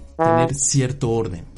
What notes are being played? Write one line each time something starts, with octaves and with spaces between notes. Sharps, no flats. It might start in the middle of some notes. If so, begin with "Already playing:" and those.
E3